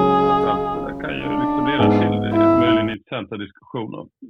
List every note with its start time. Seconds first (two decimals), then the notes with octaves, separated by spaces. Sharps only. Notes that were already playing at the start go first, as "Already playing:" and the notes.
Already playing: C#2 C#3 F#3 C#4 G#4
1.24 D4
1.79 G#2 G#3 B3
2.33 E4